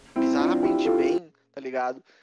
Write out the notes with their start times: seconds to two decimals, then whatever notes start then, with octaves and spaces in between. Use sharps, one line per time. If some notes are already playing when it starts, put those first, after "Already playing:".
0.16 C4 E4
0.39 D4 F4
0.62 E4 G4
0.85 F4 A4